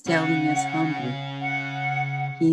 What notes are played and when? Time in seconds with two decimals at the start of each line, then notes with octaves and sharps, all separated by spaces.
0.07 C#3 C#4 F#5
1.41 F#5